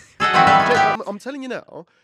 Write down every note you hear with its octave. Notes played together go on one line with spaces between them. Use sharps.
G#4 A4 D#5 F#5
D#3 F3 B3 C4 E4 F#4
G3 B3 A4 B4
G#5
B3 G4